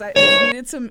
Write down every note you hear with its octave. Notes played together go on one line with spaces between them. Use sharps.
C#5